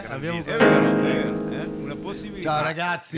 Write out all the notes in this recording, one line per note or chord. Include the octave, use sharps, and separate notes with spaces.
D#3 E3 G#3 A#3 C4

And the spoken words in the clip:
Abbiamo un È cuore vero, grande, è ecco. vero, eh? una possibilità. Ciao ragazzi.